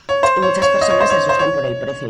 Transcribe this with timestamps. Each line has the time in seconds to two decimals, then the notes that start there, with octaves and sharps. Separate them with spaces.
0.09 C#5
0.23 C5
0.42 C#5
0.62 C#5
0.81 D#5
0.90 C#5
1.00 C5
1.10 C#5
1.29 C5
1.39 C#5